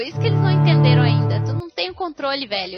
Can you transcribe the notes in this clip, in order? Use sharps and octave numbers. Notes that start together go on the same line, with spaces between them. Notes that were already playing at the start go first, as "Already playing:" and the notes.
A2 D3